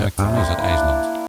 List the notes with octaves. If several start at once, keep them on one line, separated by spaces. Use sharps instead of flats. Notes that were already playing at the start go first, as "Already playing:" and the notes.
C3
D3
A#3
E4
D4